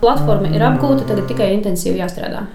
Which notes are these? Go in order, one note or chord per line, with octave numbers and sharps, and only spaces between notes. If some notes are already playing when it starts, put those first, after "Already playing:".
D3
D#3
C3
C3